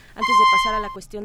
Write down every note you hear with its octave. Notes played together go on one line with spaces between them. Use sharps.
C6